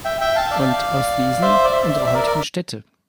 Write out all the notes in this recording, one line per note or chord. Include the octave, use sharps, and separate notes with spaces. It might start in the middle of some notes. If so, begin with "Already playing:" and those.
E5 G5
E5 G5
F5 A5
D5 F5
C5 E5
D5
E5
D5
E5
D5
E5
A#4 D5
A#4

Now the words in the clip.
Und aus diesen unsere heutigen Städte.